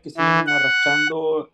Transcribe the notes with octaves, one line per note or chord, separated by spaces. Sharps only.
E3
F#5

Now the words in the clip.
que se vienen arrastrando